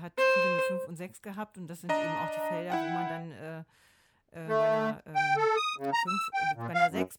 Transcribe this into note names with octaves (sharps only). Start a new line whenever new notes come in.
C5
D4 D#5 A#5
E4 F#5 G5
A3
G5
A4
D#6
C#3
A#5
E6
G5
A#2
F5
F#2